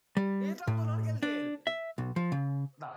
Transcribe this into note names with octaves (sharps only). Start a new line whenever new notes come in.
G3
A2
D4
E5
B1
F3
C#3